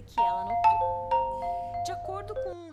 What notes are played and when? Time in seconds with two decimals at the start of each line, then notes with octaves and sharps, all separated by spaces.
0.18 F5 A#5
0.50 F5
0.64 A5
0.81 C5
1.11 C5 A#5
1.42 F5
1.74 F5
2.04 D#5
2.36 C5